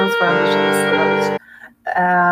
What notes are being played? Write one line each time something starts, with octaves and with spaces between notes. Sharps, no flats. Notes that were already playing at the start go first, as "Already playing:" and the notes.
Already playing: A#4
G2 D3 G3
G2 D3 G3 A#4